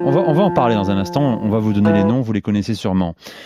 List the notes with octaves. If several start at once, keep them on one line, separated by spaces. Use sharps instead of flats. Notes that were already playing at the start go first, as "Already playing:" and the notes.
Already playing: F3
E3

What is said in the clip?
On va, on va en parler dans un instant. On va vous donner les noms, vous les connaissez sûrement.